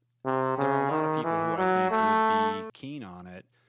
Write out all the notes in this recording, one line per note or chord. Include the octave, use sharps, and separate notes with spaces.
C3
C#3
D#3
E3
F#3
A3